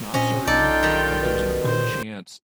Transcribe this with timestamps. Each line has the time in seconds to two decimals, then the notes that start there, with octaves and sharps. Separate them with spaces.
0.14 A#2 C4 C#4 D#5
0.47 B1 D#4 F4 A4 D5 G5
0.83 D#3 G3
1.22 B2
1.64 A#2 C5